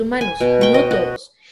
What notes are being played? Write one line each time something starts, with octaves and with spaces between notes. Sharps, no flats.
G#5
B2
G5 C#6
D#5
F#4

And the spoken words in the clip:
humanos, no todos.